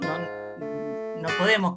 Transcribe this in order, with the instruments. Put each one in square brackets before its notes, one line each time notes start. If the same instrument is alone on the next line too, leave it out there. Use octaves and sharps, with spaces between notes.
[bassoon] G#2 [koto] F4
[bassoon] A3
[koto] F#4 G#4 D5